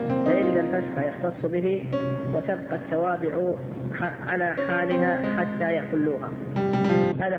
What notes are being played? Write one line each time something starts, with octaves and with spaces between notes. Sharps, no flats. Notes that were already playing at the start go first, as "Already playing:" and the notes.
Already playing: A#3
C4
D#4
F4
C#4
C#4
C4
G#3
G3
G3
G3
F3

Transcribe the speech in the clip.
فإن الفسخ يختص به وتبقى التوابع على حالها حتى يحلوها. هذا